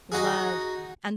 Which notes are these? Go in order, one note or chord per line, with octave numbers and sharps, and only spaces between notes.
D#4 F#4 G#4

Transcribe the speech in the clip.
love, and